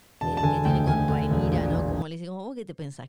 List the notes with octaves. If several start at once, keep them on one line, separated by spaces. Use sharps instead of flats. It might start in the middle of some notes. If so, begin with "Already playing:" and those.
E1 A5
A5
D3 G#5
D2 G5
D2 G#5
D3
E1
A#1
A#1